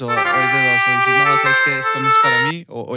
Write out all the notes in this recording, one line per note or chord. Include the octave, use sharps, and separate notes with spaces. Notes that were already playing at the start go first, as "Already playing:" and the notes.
A4
G4
F4
G4
G4
A4
C5
A4
A4
A#4